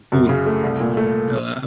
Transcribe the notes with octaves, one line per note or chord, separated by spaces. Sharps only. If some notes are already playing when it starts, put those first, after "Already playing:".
F#2
C#3
A3
C2
A#2
A3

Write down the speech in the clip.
puro. A,